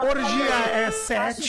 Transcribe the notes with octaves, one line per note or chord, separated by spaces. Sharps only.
F4 D5
A4 C5 D#5
A4